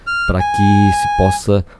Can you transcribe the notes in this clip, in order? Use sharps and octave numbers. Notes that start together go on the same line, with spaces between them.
F6
G#5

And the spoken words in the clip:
para que se possa